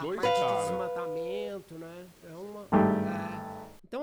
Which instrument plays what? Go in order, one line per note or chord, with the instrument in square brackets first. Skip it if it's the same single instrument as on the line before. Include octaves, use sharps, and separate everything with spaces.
[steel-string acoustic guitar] B4 F5
[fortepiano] G#1 G2 A3 G4